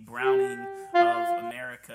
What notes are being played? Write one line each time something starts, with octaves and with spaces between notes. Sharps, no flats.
G4
F4